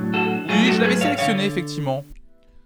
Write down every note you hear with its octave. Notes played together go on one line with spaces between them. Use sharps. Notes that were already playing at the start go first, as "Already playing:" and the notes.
Already playing: A2 F#3 D4
F#4 A4
G#2 F#3 A3 D4 F4 G#4
F#4 A4
G#4 B4
C#5 F5
D3 C#5 F5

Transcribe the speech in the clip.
Oui, je l'avais sélectionné, effectivement.